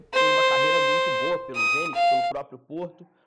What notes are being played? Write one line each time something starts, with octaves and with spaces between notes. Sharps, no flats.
C5
D#6
F5